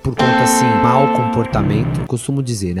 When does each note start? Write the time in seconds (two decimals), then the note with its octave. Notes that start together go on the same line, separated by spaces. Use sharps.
0.19 A#3 C4 A4
1.52 C2 D3 E3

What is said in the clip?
Por conta assim, mau comportamento. Eu costumo dizer, né?